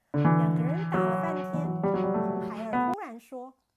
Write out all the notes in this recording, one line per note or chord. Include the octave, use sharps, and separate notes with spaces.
D3
E3
F#3
E3
F#3
G3
F#3
G3
A3
B3